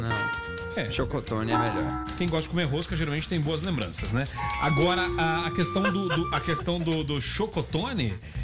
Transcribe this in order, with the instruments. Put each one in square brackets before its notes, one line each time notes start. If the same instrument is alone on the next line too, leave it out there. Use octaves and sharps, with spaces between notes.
[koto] A#4
[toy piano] D#4 E4 F#5 G#5 B5 E6
[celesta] G#5 A#5 C7 [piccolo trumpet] C#6
[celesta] F4
[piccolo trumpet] D6
D6